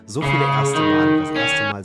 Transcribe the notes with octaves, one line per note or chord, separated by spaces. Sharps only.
C#3
D#3
C#4